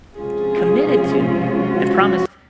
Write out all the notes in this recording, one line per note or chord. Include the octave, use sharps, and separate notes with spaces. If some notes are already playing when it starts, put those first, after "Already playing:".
C3 F3 G#3 C#4 F4 G#4
F#4